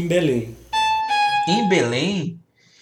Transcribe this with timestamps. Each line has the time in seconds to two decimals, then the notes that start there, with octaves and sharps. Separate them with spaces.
0.73 A5
1.09 G#5